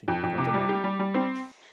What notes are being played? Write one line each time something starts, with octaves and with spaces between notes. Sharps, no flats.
F2
F2
C3
G3
G4
G3
G3
C4